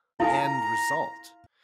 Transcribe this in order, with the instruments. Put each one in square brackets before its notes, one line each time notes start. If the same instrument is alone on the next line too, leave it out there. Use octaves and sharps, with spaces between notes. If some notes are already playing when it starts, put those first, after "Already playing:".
[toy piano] E4 A4 G#5 [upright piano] F4 [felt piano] F5 [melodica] A#5